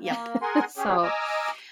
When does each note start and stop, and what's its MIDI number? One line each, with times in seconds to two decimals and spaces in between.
0.03 0.38 58
0.42 0.65 68
0.42 0.65 70
0.42 0.65 78
0.42 0.65 80
0.42 0.65 84
0.77 0.96 61
0.77 0.96 67
0.77 0.96 68
1.03 1.51 75
1.03 1.51 80
1.03 1.51 82
1.03 1.51 86
1.03 1.51 88
1.03 1.51 89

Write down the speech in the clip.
Yep. so,